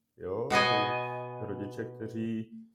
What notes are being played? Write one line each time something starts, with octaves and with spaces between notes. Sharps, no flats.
B2 B3 D#5 G#5